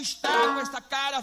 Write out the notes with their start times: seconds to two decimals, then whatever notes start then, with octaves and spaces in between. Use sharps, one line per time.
0.24 F#4
0.34 A#3
0.43 C#4